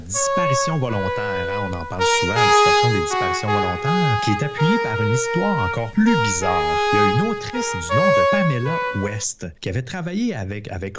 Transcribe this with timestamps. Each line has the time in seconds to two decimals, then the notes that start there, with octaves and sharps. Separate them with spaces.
0.15 C#5
0.89 B4
2.00 A#4
2.37 G#4
3.11 F#4
3.48 G#4
3.84 G#4
4.58 A#4
4.95 A#4
6.06 A#4
6.43 G#4
7.54 A#4
7.90 C#5
8.65 B4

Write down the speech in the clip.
disparition volontaire. Hein. On en parle souvent, distorsion des disparitions volontaires, qui est appuyée par une histoire encore plus bizarre. Il y a une autrice du nom de Pamela West qui avait travaillé avec, avec